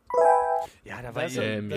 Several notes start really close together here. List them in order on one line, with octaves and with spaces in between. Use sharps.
B5 B4 E5 G#5 G5